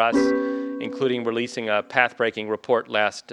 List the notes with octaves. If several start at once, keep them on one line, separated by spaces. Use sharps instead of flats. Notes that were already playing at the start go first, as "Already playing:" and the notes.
B3 C#4 G4 B4